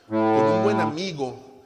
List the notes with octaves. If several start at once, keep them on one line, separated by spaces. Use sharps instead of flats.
A2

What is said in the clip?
con un buen amigo